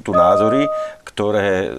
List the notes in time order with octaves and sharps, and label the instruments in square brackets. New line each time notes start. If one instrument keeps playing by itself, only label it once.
[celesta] D#5 D#6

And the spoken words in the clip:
tu názory, ktoré